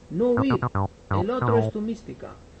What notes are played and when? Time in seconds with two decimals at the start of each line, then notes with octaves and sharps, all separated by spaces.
0.37 A2
0.50 B2
0.62 B2
0.75 G2
1.11 G2
1.41 B2
1.47 A2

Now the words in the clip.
No huir, el otro es tu mística.